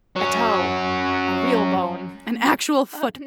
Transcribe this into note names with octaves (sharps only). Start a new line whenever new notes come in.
F#3 C#4